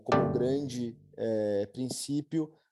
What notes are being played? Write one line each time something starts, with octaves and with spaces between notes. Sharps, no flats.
G1 F#2 A3 D4 G4 D5